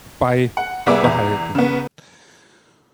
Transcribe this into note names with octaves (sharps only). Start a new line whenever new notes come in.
F#5
C2 G3 B3 G#4 E5 D6
E2
C#3 B3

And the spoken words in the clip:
beibehalten.